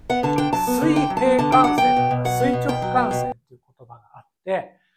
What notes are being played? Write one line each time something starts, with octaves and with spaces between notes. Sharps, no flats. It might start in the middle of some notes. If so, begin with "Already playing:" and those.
B3 F#5
D3 A5
D4 G5
F#3 A5
B3
D3
D4 G5
F#3
A5
B3
D3 A5
D4 G5
F#3 F#5
B3 G5
B2
B2
F#3 F#5
B3
B2
B2 G5
F#3
B3
B2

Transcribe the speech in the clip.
水平感染とか垂直感染という言葉があって、